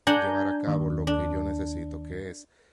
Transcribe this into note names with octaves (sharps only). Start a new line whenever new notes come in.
D4 F#5 G#5 A#5 G6
D#2
D4